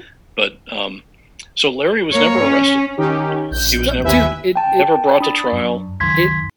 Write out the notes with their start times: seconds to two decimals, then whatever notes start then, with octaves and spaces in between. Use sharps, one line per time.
2.12 A#3 C#5
2.42 C#4
2.97 D#3 C#4 D#4 G4
3.51 A#1 G6
4.03 G1 D#2 E4 B4 E5 G#5
4.55 G5 A5
5.20 D4 B5 D#6 A6
5.52 F#2
6.00 C#2 F#2 D#3 C6 G#6 B6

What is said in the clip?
But um, so Larry was never arrested, He was never- dude. It, it never brought to trial. it